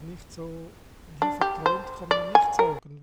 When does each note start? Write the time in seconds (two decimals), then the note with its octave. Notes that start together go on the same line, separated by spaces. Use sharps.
1.22 D4
1.41 G4
1.66 C5
2.11 D5
2.35 G#5
2.59 A#4